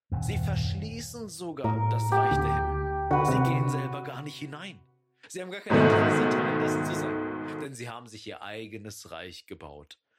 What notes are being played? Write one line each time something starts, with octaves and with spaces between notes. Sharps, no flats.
D#1 F#2
A2 A#4
G4
D2
D3 F#4 B4
C3
C#2 G#2 B2 D#3 A3